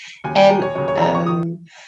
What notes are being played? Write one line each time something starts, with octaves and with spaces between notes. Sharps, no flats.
D#2 C#3 F#3 G#5
G#5
A#5
C#5
D#2 C#3 F#3 C#5
C#5
A#5
C#6
D#3 D#6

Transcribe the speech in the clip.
En ehm,